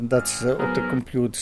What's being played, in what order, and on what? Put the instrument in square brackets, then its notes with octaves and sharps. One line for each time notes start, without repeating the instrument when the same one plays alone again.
[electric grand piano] G#1 F6
[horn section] G#2 A#4 [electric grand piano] F#3 B3 G#4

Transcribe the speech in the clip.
dat ze op de computer